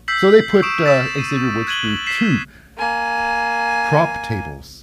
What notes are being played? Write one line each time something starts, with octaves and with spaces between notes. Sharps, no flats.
E6 G6 B6 C7 F#7
C#6 D#6 D7 E7
A6 B6 E7
D#7
F#6 G#6 D#7 F#7 G7
B6 C7 E7
A#3 G#5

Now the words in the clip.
So they put uh, Xavier Woods through two prop tables.